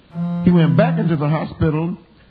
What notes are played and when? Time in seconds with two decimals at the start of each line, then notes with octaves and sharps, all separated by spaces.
0.13 F3
0.52 E3